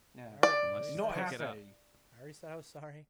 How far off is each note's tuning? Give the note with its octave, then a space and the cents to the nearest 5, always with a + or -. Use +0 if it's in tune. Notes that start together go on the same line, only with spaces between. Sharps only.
D5 +10